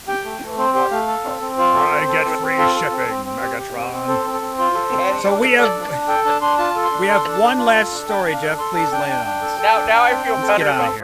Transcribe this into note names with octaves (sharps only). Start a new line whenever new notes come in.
G4 G5
A3
A3
C4 C5
G4 C5
A3 F5
A4
C4
C4
F4 C5
A4
C4
A4
C4
C4
F4 A4
A4
C4
C4
C4
G4
G4
C4
C4
A4 C5
C4
A4
C4
F4 C5
A4
C4
D4
D4
A4
A4 D5
D4
D4
A4 G5
D4 A5
D4 C6
F4 A5
A4
C6
D4
A4 C6
D4
A5
D4
F4
A4
D4
D4 G5
D4
F5
A4
A4 C6
D4 A5
D4 G5
A5
D4 G5
D4
A4
A4
D4
D4
C4
C4
A4
A4
C4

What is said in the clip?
He owns Washington Post. I get free shipping, Megatron. So we have we have one last story, Jeff. Please lay it on us. now. Now I feel Let's better about here.